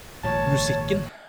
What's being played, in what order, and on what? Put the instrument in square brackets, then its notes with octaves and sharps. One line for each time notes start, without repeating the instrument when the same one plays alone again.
[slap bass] G#1 A#2 F3 [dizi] C#5 [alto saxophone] A5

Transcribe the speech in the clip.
musikken.